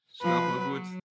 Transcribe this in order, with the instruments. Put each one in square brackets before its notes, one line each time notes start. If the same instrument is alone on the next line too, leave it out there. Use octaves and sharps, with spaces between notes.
[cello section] F3 [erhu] B4
[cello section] F#3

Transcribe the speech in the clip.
schlaf mal gut.